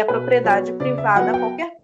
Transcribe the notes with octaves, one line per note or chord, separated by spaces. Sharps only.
B2 B4
F#3 B3 C#5
C#3 D5
E5
F#3 B3 F#5
G5